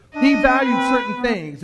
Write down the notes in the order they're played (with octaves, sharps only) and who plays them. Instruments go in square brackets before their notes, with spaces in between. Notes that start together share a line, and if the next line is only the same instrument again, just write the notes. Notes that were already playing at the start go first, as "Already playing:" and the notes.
[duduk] D4 [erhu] D#5
[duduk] D4
C#4
[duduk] C4 [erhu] B4
[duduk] B3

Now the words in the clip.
he valued certain things.